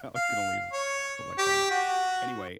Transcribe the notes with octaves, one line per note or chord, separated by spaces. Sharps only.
F5
C#5
G4
F#4